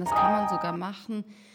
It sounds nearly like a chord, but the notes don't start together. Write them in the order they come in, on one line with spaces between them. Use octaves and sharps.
A#5 G#5 D#6 D#5 G5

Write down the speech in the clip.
Das kann man sogar machen.